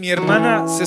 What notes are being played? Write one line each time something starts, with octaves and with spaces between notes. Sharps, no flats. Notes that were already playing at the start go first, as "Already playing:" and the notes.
F#3
D#3
E3
C#4